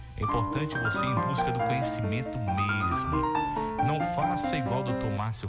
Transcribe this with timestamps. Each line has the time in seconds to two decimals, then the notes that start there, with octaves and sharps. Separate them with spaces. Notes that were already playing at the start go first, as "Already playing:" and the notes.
0.23 D6
0.28 G2 C6
0.51 D#3
0.72 A1 G6
0.85 F6
0.94 G3 D#6
1.06 D6
1.17 F3 C6
1.38 A#3 G5
1.59 A2 F5
1.82 D#4
2.04 A3
2.26 D#4
2.47 A2 G5
2.57 D#6
2.69 A2 F6
2.81 D#6
2.91 C3 D6
3.04 D6
3.12 D#3 C6
3.23 A#5
3.35 D2 A5
3.56 A3 A#5
3.78 D3 G5
4.00 F3 F5
4.22 G2 G5
4.44 C4 F5
4.66 G3
4.88 C4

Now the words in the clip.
É importante você ir em busca do conhecimento mesmo. Não faça igual o doutor Márcio